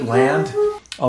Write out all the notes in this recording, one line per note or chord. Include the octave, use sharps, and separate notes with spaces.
G4
G#4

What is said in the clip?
land, a